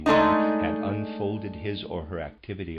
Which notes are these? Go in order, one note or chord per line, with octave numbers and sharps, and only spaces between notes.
G#3 A3 D4 D#4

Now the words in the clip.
one had unfolded his or her activity